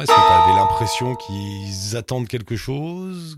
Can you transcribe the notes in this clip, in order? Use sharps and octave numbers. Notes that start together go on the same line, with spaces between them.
A#4 E5 A5 D#6